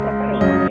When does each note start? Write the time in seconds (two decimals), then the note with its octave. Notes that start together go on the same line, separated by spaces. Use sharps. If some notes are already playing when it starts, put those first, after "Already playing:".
Already playing: C#2 C#3 G#3
0.40 F#2 C#3 F#3 C#4 D#5